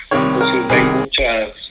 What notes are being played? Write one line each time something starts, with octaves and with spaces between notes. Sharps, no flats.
C2 C3 D#3 C#5
A#4
C2 C3 D#3 G#4